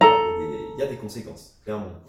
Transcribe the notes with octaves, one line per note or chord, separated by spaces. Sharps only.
A4 A#5